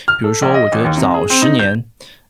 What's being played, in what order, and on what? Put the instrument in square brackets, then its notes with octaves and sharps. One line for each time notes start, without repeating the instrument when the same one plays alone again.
[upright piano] F6
A4
A#1
D#5
A1
D#2
C3
G#4
C4
D#4
G6